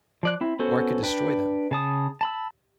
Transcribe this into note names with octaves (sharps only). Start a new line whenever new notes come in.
F3 D5 F#6
C4 E4
B3 C#4 F#4 A4 C5
D4 B4 G5
C#3 A5 D#6
A5 B5 E6